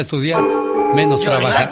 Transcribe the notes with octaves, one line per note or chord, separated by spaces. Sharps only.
D4 G4 A4 B4 A5 C#6
D4 G#4 G#5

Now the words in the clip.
estudiar, menos trabajar.